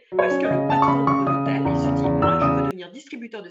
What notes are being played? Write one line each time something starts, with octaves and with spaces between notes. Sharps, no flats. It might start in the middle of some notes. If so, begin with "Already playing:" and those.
F#3
C#5
C#4
D#5
C#3
C#3 A5
C#6
C#3 B5
C#3 C#6
C#3 D#6
C#3
E2
C#3
E2
E2 E6
C#3 D#6